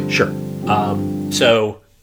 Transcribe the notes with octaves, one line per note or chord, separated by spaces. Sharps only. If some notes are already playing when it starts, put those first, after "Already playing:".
Already playing: G2 D3 F3 C4 G4
G2 D3 F3 C4 G4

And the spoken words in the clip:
Sure. Um, so